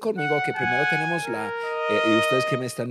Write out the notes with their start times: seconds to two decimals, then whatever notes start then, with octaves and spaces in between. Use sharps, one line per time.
0.17 F#5
0.56 F#5 G#5
1.23 A#4
1.65 D#5